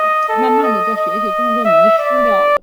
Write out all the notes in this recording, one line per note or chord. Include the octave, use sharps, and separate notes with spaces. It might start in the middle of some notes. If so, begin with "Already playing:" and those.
Already playing: D#5
A4
D#5
D#5
E5
D5